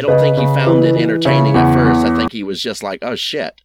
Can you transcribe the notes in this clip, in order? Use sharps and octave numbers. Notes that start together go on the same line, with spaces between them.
C#3 B4 D#5
C#3
E3
E3
C#3 C#5 E5
E2
E2